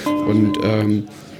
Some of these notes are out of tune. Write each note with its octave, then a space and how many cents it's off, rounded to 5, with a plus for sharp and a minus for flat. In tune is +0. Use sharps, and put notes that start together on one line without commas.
D4 +30 C6 -35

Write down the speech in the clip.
Und ähm,